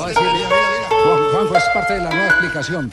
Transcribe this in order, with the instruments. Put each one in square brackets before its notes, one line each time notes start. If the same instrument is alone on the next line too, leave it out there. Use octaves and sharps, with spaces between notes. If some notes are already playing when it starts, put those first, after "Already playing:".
[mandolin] A#4
C#5
A4
F5
E4
F#6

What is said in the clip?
va a decir- mira, mira, mira. Juan, Juanjo, es parte de la nueva explicación,